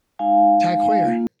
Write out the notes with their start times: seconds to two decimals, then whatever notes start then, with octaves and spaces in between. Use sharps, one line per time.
0.19 G#3 D#4 F5 G#5
1.04 A#3 F4